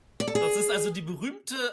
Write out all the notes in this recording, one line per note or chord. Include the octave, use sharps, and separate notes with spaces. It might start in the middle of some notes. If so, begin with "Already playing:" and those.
D5
A4
G#4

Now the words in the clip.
das ist also die berühmte